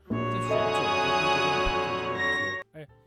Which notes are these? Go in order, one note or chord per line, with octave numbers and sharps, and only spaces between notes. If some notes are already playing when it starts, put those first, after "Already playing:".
A#1 F#3 C#5
F2 D3 A4 D#5 E5 G#5 D#6 F#6
A#6